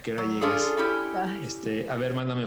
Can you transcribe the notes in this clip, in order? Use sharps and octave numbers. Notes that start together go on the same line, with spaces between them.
F#3
C#4 D4 F4 G#4 A4
C#4 E4 G4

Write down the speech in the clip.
qué hora llegas? este, a ver, mándame